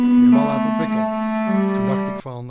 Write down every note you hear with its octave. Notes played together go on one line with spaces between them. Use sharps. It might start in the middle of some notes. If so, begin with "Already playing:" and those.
Already playing: B3
A3
A3
G3